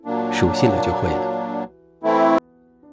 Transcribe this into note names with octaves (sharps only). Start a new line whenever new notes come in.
A#2 F#3 A#3 D4
E3 A3 C4 E4